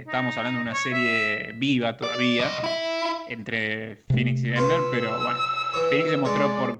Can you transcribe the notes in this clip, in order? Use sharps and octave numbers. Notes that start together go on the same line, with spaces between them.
D#4
C#5
E5
D5
C2 D#5
E4 E5
C3 A3
F4 B4 C#5 E6
E3 C#5
G#3 C#5 D5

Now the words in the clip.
estábamos hablando de una serie viva todavía entre Phoenix y Denver, pero bueno, Phoenix demostró por